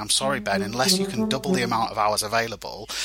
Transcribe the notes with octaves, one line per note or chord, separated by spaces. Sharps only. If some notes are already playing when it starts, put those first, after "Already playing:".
G#3
G3
G3
F#3
G3
A3
F#3